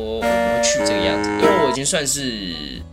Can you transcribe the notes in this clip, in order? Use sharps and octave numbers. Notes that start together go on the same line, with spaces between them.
A#3 D5
G#2
E4 A#4 E5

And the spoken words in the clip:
我们会去这个样子，因为我已经算是